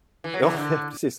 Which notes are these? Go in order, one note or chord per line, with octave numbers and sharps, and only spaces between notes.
E3
F#3
E2 E3
D3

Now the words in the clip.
Ja, precis.